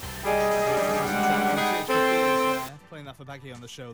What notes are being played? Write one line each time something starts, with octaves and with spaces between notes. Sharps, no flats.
G3 G#4 D#5
G2 C#3 G3
G#3 F#5
G3 D#4 G#4
C4 A4